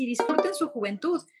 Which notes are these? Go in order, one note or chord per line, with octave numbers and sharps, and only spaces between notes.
A#4
D#4
D5